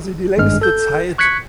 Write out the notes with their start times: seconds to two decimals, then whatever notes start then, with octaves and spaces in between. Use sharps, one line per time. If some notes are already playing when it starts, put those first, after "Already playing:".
0.37 G#1 G2 G#3 F6
0.61 A4 G6
1.18 C#6 F#6 G#6 B6 C#7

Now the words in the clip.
sie die längste Zeit